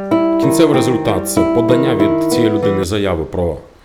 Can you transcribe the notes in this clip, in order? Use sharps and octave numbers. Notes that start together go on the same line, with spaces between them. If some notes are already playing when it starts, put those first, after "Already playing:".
Already playing: G3
E4
D#3
C4
G3
E4
D#3
E4
B3
E3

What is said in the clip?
Кінцевий результат це подання від цієї людини заяви про